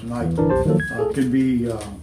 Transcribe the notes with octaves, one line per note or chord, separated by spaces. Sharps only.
E2 E3
G1 E3 D4 A#4
A#1 E2 G4 C5 A5
D#3 F3 F#3 A#3 A4
G#6
G#4 A4